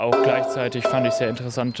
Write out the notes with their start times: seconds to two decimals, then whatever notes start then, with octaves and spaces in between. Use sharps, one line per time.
0.12 C#3 G4 E5
0.85 E5